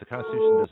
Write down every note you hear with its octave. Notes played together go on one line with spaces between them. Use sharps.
F#3 A#4
A3
D3